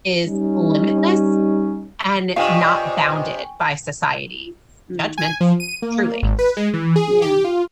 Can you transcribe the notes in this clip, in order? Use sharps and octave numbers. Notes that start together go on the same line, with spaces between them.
G3 C#4 D#4
G2 C3 F4 D#5 F5 G5 G#5 C#6
G#5
F3
D#7
A#3
G#1
B4
G#3
E3
G#4
G4
F4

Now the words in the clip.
is limitless and not bounded by society mm. judgments, truly. Yeah.